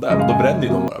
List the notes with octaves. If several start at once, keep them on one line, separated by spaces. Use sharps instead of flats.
F#2 C#3 G#3 D#5
F5
G#5
C3 F#3 A#3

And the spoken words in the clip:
där. Och då bränner ju de bara